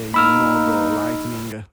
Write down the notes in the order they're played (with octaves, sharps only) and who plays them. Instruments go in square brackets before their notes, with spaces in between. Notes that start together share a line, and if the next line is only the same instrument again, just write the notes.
[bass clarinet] A#3 [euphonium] D#4 [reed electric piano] B5 E6 F6